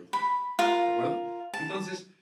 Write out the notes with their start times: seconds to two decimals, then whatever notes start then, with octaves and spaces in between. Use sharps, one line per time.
0.13 B5
0.59 F4 A#4
1.54 A5